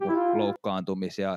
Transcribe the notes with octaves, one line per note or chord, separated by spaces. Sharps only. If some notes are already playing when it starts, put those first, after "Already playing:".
G4
E4
F4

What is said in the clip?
kuin loukkaantumisia,